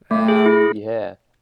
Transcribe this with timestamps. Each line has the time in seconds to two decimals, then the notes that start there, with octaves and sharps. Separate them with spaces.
0.11 A3
0.28 G#4
0.46 E4